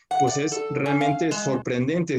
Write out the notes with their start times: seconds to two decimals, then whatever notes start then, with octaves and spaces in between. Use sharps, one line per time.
0.11 F#5
0.27 D5
0.52 A4
0.86 C#4
1.01 F5
1.31 G#3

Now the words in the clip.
pues es realmente sorprendente.